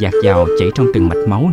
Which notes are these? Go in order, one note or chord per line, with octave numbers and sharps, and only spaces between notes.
A4
B4
C5
A4
G4
E4
A4